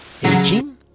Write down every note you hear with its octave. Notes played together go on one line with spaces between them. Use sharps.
C#3 F#3